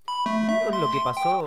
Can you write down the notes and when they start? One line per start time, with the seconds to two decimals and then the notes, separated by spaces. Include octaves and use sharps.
0.08 B5
0.26 A3
0.49 E5
0.73 C6
1.17 G5